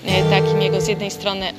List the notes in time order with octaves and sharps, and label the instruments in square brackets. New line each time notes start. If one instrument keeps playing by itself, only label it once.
[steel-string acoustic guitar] D#3 E3 G4 A4 F5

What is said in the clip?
takim jego z jednej strony